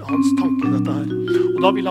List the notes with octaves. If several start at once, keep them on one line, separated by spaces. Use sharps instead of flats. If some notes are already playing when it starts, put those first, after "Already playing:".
Already playing: G#2
C#4
C4
C4
A#2 F#3 D4
D#4
F#4
F4
F#4
C4